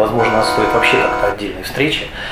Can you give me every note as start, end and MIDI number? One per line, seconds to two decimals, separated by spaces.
0.18 1.31 63
0.18 1.31 65
0.18 1.31 71
0.18 1.31 78